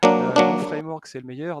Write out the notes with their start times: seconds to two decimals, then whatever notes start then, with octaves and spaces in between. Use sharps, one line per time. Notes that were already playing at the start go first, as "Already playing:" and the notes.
0.03 F#3 A#3 D4
0.36 F#3 A#3 D4